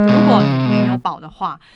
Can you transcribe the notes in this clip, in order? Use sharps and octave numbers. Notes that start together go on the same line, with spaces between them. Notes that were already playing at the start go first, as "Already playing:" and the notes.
Already playing: G#3
B2
C#3
C3
B2 G#3